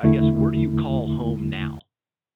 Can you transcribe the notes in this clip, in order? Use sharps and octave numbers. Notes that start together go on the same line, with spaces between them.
E2 D3 A3 E4